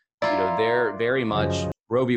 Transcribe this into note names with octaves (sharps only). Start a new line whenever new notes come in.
E4 F4 D5 A#5
F#2 C#3 F3 D#5